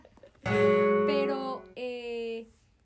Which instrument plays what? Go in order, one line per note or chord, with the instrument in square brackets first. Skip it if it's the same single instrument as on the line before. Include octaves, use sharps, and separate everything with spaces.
[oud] F#3 G#3